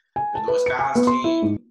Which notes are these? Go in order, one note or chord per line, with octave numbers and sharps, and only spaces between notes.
G#5
A5
B4
C#7
G#5
B3
C6
E4
G#2